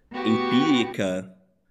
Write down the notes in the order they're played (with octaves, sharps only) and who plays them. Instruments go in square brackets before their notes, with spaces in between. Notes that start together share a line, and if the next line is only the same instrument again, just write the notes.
[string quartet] B3 F#4 G4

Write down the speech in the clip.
empírica